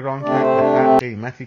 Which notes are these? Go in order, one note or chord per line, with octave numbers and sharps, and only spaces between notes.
C3 A3 C4 D4 D5
C4 C5
D4
C4